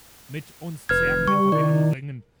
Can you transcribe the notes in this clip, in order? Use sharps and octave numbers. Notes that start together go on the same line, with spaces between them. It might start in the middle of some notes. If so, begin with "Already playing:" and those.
F1 B4 F6 G#6
G3 C#6
D#3 E4 D5